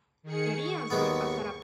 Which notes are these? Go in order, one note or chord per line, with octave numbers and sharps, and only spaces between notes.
D#3 G#4 C#7
C#6
D#2 G#3 B3